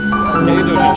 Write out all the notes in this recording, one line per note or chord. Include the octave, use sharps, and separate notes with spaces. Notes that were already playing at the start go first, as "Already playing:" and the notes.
Already playing: C#2 F#6
D6
D6
C#3 E3 E6
F#6
A#5
G5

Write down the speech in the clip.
And Gay what was that?